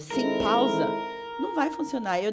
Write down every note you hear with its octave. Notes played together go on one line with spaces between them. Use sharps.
D#3 G#3 C4 E4 A4 A#4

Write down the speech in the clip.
sem pausa. Não vai funcionar. Eu